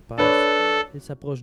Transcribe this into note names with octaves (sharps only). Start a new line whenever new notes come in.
D4 A4 B4 C#5